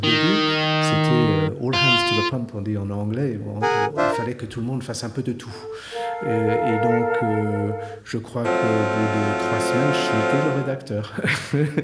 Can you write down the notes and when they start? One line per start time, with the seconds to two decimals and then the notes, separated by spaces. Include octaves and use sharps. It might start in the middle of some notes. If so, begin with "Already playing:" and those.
0.04 D#3
1.73 F4
3.62 G#4 A#4 F#5 G#5
3.98 D4 F4 C5 E5
4.12 A#4
5.49 A4
5.92 A4 A#4 F5
8.45 F3 F#3 A3 C4 F4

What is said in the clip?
début, c'était euh, all hands to the pump, on dit en anglais. Euh, il fallait que tout le monde fasse un peu de tout. Et, donc, euh, je crois qu'au bout de trois semaines, j'étais le rédacteur